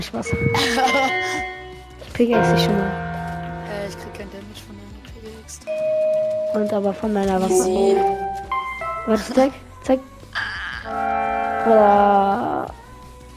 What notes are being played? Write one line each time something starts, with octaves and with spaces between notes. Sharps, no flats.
A#4 C#7
D5 C6 C7 F#7
F#4
E2 E3 F4 A#4 C5
D#5
F#3
G3
G5
C6
E5
A3 C#4 E5 F5 G5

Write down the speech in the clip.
Spaß. ich pickaxe dich schon mal. Äh, ich krieg kein Damage von deiner Pickaxe. Und aber von meiner Waffe. Easy. Warte, zeig, zeig. Oder